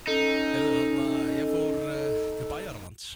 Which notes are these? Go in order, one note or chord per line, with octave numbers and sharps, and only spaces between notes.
C#4 D#4 A4